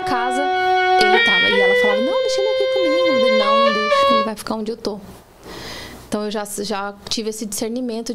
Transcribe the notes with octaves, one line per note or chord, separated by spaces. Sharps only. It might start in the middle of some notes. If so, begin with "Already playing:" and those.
Already playing: F#4
A#4
B4
C5
C#5
D5
C#5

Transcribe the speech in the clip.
casa, ele tava. E ela falava: "Não, deixa ele aqui comigo". Eu, não, não deixo. Ele vai ficar onde eu tô. Então eu já, já tive esse discernimento